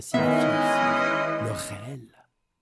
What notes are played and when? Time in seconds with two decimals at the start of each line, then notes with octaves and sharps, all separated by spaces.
0.14 D#3 E3 G#3 B3 C#4 E4 D#5 E5